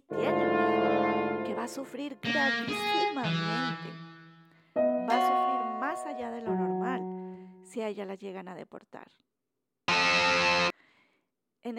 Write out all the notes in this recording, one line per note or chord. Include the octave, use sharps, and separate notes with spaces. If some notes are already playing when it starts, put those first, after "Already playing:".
G#2 D3 A3 E4 F4
A#3
G#4
E3
B3 D#5 E5
F4 F#4 C#5
F#3
F3 A4